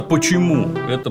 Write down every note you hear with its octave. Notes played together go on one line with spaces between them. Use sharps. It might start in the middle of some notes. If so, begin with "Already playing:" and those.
Already playing: G3
E4
C3
E3
G4